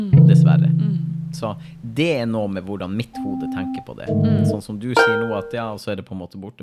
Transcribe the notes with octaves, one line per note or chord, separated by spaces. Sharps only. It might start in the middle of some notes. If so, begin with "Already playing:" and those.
C#3 E3
C4
G#2 D3 D#3 G#3 A3
A#4 G5